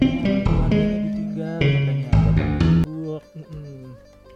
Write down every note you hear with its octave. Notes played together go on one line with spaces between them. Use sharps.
C4
G3
D#1
G#3
C#3
G#1
D2
E2